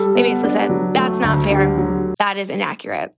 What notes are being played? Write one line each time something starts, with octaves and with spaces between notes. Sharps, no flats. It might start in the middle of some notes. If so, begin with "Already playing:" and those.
Already playing: G3 A4
B3
D4
F#3
A3
D2
D3 G4
F#3